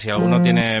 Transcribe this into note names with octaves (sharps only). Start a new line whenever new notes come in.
F3